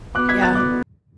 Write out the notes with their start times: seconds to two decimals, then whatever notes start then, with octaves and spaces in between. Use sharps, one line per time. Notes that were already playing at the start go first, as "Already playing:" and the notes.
0.15 B3 D6 F#6
0.29 G#6 B6
0.42 F#6 A6
0.55 D6 F#6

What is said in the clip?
Yeah.